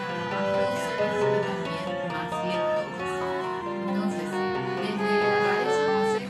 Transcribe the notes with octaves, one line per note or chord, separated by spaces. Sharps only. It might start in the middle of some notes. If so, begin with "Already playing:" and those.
Already playing: B4
F3
G3
C4
E3
G#3
C3
E3
C#4
F3
A#3
D#4
F3
A#3
C#4 F#4
E4
A#3
G3 F4
C4
D#3
A#3 F#4
C3
F#4
F3
A3 G#4
B2
F#3
D4 A4
G4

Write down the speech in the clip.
habrá más producciones y también más lectores. Entonces, desde la Radio San José